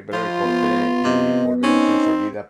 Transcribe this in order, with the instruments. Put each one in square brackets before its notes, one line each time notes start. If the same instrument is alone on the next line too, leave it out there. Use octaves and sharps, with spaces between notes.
[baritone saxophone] F3 [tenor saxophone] F4
[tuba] B3
[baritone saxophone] C3 [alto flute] D#5
[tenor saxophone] C4 [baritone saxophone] C#4 [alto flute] D#4